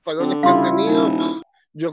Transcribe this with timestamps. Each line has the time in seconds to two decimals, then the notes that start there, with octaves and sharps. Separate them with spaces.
0.19 D3 C4
0.43 C#3 G3 E4 F4 F5 C6
0.87 D#1 D#4